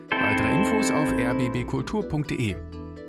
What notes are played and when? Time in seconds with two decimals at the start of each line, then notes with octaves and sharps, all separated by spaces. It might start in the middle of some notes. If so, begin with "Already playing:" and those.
0.12 C4 D#4 E4 A4 C5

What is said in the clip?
Weitere Infos auf rbbkultur.de.